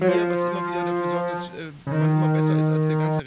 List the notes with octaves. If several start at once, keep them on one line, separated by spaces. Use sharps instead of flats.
F#3
F3
C#3
D#3